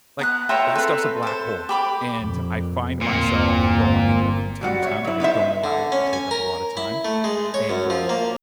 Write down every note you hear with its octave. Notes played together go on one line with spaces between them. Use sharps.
B3 A#5 F#6
F4 B4 C#5 E5 G5 A#5
C4 A4 B4
A4 C5
G4 B5 D6
F2 A#2
G1 E2 A#2 C4
F#3 G3 F#4
C#5 E5
F#3 E4
B3 D#4 C5 E5
D3
C#4
G#5
A#4
E4
A3
G#3
C#5
F#2
F3
A#3